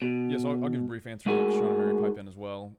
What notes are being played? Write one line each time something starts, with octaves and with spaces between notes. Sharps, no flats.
B2
G#3 A3 D#4 F#4 G#4 A#4